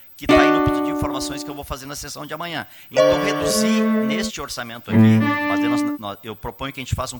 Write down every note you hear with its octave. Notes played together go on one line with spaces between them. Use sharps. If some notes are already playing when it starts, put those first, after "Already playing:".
D4 F#4 D#5
D3 C5 D#5 C#6
A3
A2
D4